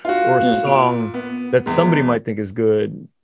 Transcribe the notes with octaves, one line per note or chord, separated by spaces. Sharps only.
F4 F#4
A#2 D7
B3
E2 G#3